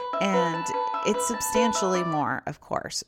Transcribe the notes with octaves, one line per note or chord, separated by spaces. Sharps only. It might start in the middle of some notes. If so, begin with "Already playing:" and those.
Already playing: B4
E5
B4
A5
B4
E5
B4
A5
B4
E5
D5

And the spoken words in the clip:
and it's substantially more, of course.